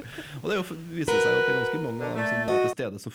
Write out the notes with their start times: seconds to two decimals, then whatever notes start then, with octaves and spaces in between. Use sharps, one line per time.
1.08 F#4 A#4 B4
2.00 D3
2.16 A3 D5
2.48 F#4 D#5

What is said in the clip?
og det viser seg jo at det er ganske mange av dem som var til stede, som